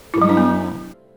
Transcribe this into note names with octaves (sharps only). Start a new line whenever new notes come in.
E4
F#3
D4
B3